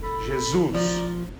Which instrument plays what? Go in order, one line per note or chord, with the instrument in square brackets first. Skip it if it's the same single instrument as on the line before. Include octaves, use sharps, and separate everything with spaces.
[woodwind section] A4 B5
[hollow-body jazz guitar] F3 [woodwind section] D5 A#5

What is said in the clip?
Jesus.